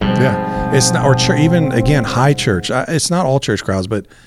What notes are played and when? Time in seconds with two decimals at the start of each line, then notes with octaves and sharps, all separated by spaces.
0.01 G#2 B2 F3 G3 C4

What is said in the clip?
Yeah, it's not or chur even again high church. It's not all church crowds, but